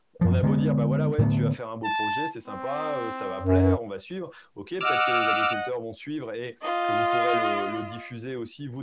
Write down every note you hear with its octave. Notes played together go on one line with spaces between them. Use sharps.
F#2 F3
D3 G#3 A#3 B3
A2 D3 A3 B3
A5
C4
F#2
D#5 F#5 D6 E6 F6
F4 D#5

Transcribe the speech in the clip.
on a beau dire, bah voilà, ouais, tu vas faire un beau projet, c'est sympa, euh, ça va plaire, on va suivre. Ok, peut-être que les agriculteurs vont suivre et que vous pourrez le, diffuser aussi, vous,